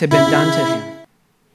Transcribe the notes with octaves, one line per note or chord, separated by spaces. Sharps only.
C3 E4
C#3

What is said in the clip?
had been done to him.